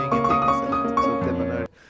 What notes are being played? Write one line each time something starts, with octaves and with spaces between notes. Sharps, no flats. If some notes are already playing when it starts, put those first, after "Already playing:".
Already playing: C#3 C#4 D#6
A#3 C#6
C#6
A#3 D#6
D#6
C#4 C#6
C#4
D#6
A#3
C#6
C#4
F2
C#4